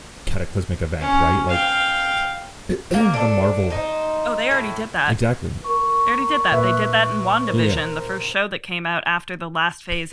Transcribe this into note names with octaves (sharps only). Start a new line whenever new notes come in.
C#4
F5 G5
A#3
D4 A4
D#4 C5
A2
A#4 C#6
A#2 B4 E5
A#4 C5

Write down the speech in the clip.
cataclysmic event, right? Like the Marvel Oh, they already did that. exactly. They already did that. They did that in WandaVision, the first show that came out after the last phase